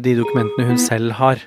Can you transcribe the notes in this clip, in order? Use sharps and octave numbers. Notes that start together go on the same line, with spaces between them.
G#4 A#5
D#6
B3 E4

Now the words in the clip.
de dokumentene hun selv har.